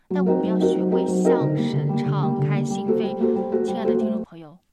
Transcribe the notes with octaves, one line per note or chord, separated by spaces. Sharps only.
F#3
C4 D#4 F#4 A#4
F#3
C4 D#4 F#4 A#4
F#3
C4 D#4 F#4 A#4
F#3
C4 D#4 F#4 A#4
D3
G3 A#3
D3
G3 A#3
D3
G3 A#3
D3
G3 A#3
G3
A#3 F#4 A4 C5
G3
A#3 F#4 A4 C5
G3
A#3 F#4 A4 C5
G3
A#3 F#4 A4 C5
A3